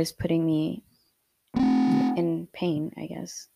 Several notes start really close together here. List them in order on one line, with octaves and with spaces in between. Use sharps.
B3 C4 A3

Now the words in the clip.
is putting me Yeah. in pain, I guess.